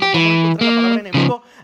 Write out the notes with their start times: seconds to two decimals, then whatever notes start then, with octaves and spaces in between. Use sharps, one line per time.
0.02 G4
0.14 E3
0.61 A#3
1.14 C#3 F3